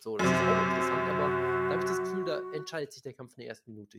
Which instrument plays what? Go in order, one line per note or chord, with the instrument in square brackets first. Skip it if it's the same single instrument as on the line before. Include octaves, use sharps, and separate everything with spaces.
[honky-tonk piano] F#2 C3 [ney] F#4